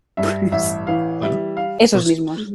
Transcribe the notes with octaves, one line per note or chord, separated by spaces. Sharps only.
G2 E5
A1 E5
E3 F5
G3 E5
F5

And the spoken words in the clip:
Pues Bueno, esos Pues- mismos.